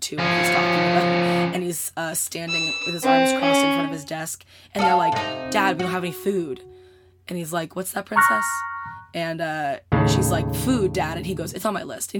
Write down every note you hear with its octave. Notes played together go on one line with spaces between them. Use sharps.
F3 C#4
E6
C4
C#4
A4 D#5 F5
C3 D#4
F#4
A#5 C#6 F6 F#6 A#6
D#2 A2 C#3